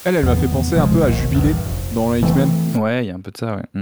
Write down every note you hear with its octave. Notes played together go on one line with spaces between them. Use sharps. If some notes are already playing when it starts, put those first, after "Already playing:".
E2 B3
G#1 C3 F3 G#3
F1 A#1 D#2
A#1 E2 G2
F1
E3 A3 C4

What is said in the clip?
Elle, elle m'a fait penser un peu à Jubilé dans les X-Men, Ouais, il y a un peu de ça, ouais.